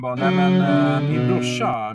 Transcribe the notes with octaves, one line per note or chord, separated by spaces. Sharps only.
F#3
D3
B2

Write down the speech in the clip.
bara, nej men eh, min brorsa,